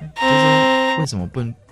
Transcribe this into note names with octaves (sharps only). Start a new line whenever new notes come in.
C4 A#5